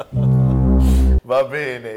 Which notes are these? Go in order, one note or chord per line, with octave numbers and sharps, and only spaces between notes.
C2